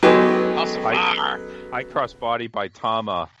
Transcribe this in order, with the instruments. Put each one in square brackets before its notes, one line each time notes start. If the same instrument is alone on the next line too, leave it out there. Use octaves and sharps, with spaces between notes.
[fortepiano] F#3 B3 [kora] G#3 C#4 G4 [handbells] A4 B4 D#5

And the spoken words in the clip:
House of Fire. High cross body by Tama.